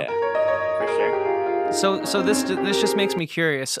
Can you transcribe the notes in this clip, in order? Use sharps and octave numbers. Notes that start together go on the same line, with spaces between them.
A#4
C#5
D#5
C#5
G#4
A#4
G#4
G4
F4
F4
D#4
D#4
D#4
C#4
C4
C#4
C4
G4
A#4
G#4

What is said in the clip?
yeah for sure So so this this just makes me curious.